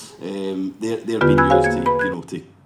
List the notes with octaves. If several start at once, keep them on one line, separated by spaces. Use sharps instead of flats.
E2 D3 B3 F4 G4 B4
G#5 B5 E6 F#6 G#6
F#4 G#4 C5 C#5 F5 G#5
A#3 G#6
B4 B5
F#6 G#6